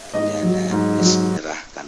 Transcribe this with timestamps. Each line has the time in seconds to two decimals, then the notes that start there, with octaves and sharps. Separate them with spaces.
0.14 G#2 D#5
0.43 F#3
0.71 G#2
0.99 F#3